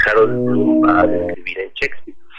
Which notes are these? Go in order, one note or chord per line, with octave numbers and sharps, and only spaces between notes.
B2
D#4
F2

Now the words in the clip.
Harold Bloom va a describir en Shakespeare.